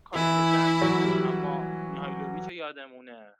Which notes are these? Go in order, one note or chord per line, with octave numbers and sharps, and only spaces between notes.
E3 E4
F#3
G3